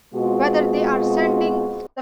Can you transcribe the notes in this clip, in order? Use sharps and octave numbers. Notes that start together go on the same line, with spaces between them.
B2 G#3 C4 F4 F#4